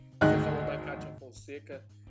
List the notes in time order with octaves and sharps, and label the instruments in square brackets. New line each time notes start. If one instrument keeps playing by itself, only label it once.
[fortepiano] G#1 D2 D#3 G#4 D#5 F#6